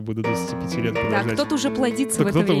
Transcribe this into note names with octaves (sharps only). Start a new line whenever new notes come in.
F2 A#4 D5
F2
E3
A2 A#4 D5
A2
A2
A3
A3
E2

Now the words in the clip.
бы до 25 лет подождать. Да, кто-то уже плодится кто, в это кто-то время.